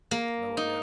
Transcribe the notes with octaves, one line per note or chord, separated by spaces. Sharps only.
A#3
D#4